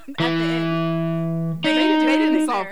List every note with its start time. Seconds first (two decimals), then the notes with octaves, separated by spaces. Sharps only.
0.20 E3
1.64 D#4